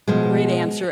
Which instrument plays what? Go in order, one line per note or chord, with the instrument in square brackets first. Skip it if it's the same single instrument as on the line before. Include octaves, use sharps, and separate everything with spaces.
[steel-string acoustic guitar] B2 F3 G#3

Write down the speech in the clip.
Great answer.